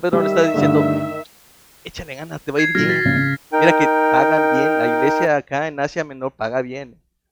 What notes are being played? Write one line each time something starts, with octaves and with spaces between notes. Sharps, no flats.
D#3 G3 E5
G2 D3 A3
G#6 C7
A#2 F#3 F6 G#6 A#6
F#4 A6 B6
A#1 C#3
C#3
D#4 A#4 G5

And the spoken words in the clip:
Pedro no le está diciendo, échale ganas, te va a ir bien. Mira que pagan bien, la iglesia acá en Asia Menor paga bien.